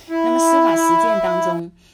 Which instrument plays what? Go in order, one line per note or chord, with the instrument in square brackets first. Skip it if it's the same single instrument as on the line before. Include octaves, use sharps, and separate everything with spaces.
[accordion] E4